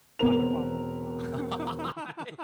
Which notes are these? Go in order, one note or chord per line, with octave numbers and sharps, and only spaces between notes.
E1 B3 C4 A#4 F7